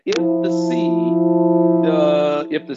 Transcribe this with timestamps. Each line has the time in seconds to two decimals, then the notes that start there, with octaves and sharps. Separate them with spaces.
0.14 F3 E4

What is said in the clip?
if the seed, the if the